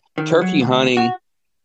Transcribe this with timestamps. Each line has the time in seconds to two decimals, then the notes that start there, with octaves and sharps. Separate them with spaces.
0.18 D#3
0.41 F#3
0.61 D2
0.97 F#4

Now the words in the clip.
turkey hunting